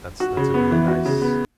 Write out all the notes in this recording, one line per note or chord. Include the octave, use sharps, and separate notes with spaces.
F#4
C#3
B3
E3
F#4
C#3
B3